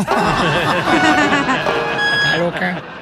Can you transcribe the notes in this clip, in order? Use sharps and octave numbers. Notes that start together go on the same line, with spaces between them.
G#3 C#4 G#4 A5
C#4 F#5
G3 G#3 C#4 G#5
F4 A#4 D5
G#6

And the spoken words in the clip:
Está loca.